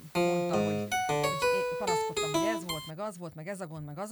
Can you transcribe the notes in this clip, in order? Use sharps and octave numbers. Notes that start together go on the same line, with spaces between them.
F3
G#2
F#5
D3
C#5
B4
A4
G#4
E4
C6